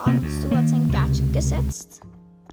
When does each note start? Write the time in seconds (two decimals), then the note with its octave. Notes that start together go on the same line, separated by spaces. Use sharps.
0.06 C3 A#3 B3
0.22 D2
0.51 D#3 A#3
0.89 C#2 C3